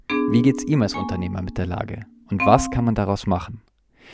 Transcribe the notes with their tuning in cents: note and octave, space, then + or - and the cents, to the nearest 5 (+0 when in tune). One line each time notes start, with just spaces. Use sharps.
B3 +45 D4 +0 G#4 +0
A#3 +0 G#5 +0 C#6 +0
C4 +0 F5 +0 C6 +0